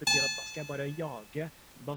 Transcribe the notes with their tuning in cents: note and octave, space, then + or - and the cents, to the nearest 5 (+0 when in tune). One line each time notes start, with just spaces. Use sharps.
A5 -25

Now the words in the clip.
betyr at da skal jeg bare jage, da